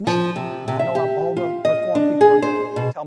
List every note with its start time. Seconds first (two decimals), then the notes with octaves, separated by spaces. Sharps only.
0.07 F3
0.36 C3
0.68 C3
0.79 E5
0.95 G4
1.37 F4
1.65 D#5
1.95 D4
2.21 G#4
2.42 C5
2.76 B2